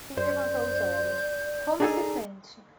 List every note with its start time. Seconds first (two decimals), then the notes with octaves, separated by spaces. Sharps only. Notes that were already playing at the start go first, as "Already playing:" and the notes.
0.17 F#2 C5 D5 G6
1.80 D4 D#4 G#4 A4 G#5 A#5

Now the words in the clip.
fim, levantou os olhos. Como se sente?